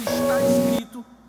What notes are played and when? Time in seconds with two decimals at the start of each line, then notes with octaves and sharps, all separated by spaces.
0.07 E2 C#5
0.39 B2 F#3 A#3 C#4